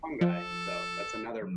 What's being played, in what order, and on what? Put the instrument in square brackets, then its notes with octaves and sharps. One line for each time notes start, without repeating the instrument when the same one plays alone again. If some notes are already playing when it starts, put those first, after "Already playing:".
[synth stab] F3 [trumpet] A4